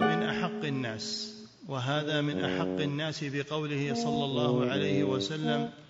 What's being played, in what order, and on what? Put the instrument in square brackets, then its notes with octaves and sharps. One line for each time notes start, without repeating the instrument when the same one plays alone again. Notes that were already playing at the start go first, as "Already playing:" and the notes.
[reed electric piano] A3 G#4 [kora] D5 F#5
[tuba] D3
F#2
[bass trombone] A#3
B2
G2
A#3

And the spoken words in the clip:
من أحق الناس وهذا من أحق الناس بقوله صلى الله عليه وسلم